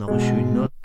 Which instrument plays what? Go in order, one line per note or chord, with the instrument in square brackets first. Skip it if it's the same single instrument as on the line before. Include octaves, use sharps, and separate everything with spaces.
[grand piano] B2 G#3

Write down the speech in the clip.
a reçu une note